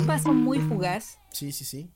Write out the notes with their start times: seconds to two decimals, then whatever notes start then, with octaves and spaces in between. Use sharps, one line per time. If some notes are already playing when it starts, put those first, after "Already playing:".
Already playing: D#3
0.25 D#4
0.56 D#3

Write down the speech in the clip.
un paso muy fugaz, Sí, sí, sí.